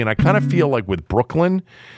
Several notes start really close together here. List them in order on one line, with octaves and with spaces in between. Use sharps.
G#3 C#3 B3 C#4